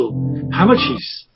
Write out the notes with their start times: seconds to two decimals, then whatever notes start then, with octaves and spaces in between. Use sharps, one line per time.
0.09 F1
0.25 D3
0.42 F1
0.59 F2
0.75 D3 D6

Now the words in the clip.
و همه چیز